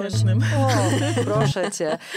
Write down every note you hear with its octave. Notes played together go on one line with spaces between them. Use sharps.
A2
C#3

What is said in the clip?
Miesięcznym. O, proszę cię.